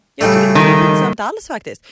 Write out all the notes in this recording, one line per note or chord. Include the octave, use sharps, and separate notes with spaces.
C#3 G3 A3
D#3